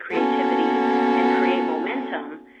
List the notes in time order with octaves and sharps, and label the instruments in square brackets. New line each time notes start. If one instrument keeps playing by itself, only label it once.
[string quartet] A#3 B3 C#4 F#4 A4